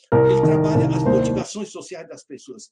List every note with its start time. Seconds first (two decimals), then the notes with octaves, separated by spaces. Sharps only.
0.12 C2 A#4
0.43 D#3
0.75 C2
1.05 D#2 C5